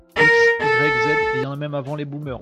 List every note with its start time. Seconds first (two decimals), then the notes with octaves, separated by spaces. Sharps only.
0.17 A#4
0.61 A4